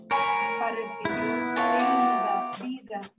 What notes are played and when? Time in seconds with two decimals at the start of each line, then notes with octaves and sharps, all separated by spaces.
0.11 A#4 C#5 G#5 B5
1.05 B3 E4
1.56 F4 C#5 A5
1.80 F#4 G4